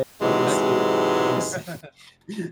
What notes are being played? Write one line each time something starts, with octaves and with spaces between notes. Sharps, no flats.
G#2 C3 E3 F#3 G#3